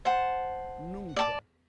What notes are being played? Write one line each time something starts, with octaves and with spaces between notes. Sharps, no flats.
C5 F#5 A5
D5 A5 D6